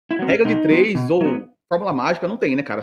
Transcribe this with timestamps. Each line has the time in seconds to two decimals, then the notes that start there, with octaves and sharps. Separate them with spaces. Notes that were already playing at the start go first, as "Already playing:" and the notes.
0.11 E4
0.19 F#3 B3
0.28 C#4
0.45 B2 D#4
0.70 F#3 B3
0.95 B2
1.21 F#3 B3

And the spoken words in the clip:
regra de três ou fórmula mágica não tem, né, cara?